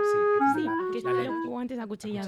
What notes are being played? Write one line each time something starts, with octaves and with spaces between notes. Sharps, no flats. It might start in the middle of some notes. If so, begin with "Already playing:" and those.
Already playing: G#4
C#4
D#4
E4
F#4
F#4
E4